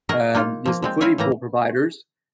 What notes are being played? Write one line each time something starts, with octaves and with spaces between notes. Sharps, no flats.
F#4 G#4 A#4 D#5
A#3 D#4 F4
F3 A#3
F3 G#3 C4
C#4 E4 F4 C#5 F5 G#5
A2 C#3 E3 A#3 A#5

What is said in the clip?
um, these liquidity pool providers